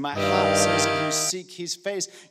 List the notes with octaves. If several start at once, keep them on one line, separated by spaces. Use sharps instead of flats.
G2 D#3 E4 G4 D#5 F5